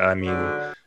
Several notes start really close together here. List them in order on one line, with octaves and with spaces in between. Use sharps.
F#3 D3 G#2